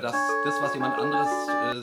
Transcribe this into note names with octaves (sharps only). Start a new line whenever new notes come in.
D4 C#5
A4
D4
F#4
D4 C#5
A4 C#5
D4
D5
F#4
D4 D5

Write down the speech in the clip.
dass das, was jemand anderes äh,